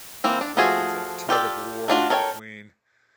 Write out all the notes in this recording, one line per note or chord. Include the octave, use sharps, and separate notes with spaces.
E3 A#3 C4
D4
F3 A3 F4 F#4 G#4
F4 G4 A4 D5
A3 D4 F4 F#4
A4 A#4 C#5 F5 G5